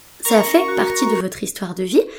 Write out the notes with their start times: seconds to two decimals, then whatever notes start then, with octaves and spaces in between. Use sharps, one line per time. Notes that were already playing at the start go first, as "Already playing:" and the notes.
0.25 A#4 A#5 C#6
0.46 C#4
0.68 F#4
0.90 A#4